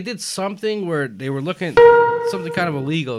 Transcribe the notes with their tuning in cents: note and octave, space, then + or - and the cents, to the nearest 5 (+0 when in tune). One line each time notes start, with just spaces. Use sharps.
A#4 +20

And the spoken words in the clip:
did something where they were looking something kind of illegal